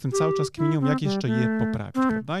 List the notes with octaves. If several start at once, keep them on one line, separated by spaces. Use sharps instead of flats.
G4
E4
C4
G3
A3
C4
A3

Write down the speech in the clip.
tym cały czas kminią, jak jeszcze je poprawić, prawda?